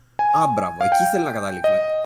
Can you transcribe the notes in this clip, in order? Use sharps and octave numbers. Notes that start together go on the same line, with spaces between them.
G#5
F5
G5
D#5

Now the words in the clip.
Α, μπράβο. Εκεί θέλει να καταλήξουμε